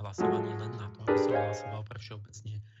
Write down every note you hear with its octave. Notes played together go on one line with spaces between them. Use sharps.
F3 F#3 G#3 A3 F#4
D4 G4 G#4 A#4 B4 D5
C5 C#5 D#5 F5 G#5